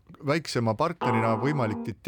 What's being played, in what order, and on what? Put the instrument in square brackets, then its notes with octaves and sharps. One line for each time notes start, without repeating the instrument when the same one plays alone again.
[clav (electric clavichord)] A2 C#3 [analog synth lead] A#3 [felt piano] G4 B4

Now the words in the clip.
väiksema partnerina võimalik